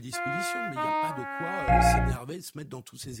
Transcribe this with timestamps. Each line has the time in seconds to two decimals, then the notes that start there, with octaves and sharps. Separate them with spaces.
0.14 F4
0.77 D#4
1.12 C#4
1.68 A#1 F5 G#5